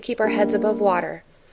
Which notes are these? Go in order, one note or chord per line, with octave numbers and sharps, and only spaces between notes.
G3 A#3 D4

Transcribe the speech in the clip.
keep our heads above water.